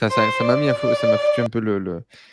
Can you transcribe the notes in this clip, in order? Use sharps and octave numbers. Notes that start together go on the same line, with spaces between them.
C5
D5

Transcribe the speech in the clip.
ça, m'a mis ça m'a foutu un peu le, le